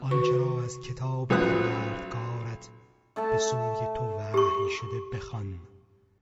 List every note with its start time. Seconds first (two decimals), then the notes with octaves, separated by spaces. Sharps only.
0.11 D#3 F#4 B4 C#6
1.30 B1 F#2 F3 B4 D#6 F#6
3.16 A3 A4 E5 A5
4.34 G4 C#6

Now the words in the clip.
آنچه را از کتاب پروردگارت به سوی تو وحی شده بخوان.